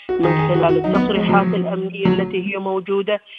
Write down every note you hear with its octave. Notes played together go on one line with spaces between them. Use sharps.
F#4
D#3 G#4
G#4
F#4
F#4
F#3 D#4
B3
F3 G#3
F#3
F#3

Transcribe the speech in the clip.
من خلال التصريحات الأمنية التي هي موجودة